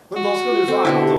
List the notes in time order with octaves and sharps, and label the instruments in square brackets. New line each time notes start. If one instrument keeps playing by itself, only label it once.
[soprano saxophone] F#4
[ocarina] F4
[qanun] C4 [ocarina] A4
[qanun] B2 D3 E4
[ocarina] G4